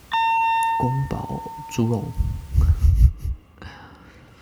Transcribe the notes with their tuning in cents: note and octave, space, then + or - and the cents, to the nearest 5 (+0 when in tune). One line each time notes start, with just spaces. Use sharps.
A#5 -45